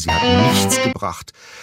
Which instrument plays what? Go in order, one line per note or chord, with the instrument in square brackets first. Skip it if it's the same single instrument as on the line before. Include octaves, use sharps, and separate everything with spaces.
[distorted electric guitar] G#2 A#5
B3
B3 E4
G2
C4